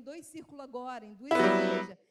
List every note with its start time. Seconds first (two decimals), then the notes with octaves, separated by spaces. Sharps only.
1.31 E4
1.35 B3
1.39 F#3
1.44 G3